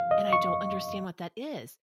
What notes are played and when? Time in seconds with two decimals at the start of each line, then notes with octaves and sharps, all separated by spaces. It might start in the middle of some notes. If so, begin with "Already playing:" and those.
Already playing: F5
0.11 D#5
0.33 C#6